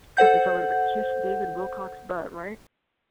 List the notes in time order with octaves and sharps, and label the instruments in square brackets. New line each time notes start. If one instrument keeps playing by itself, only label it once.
[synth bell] A4 C5 F#5 G6